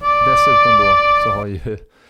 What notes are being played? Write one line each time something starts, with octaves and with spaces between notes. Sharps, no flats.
D5